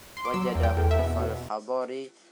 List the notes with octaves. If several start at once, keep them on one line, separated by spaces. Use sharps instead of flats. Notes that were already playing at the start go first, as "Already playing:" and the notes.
C6
D6
F#3 E6
E2
G5
E2
E5
B2
B2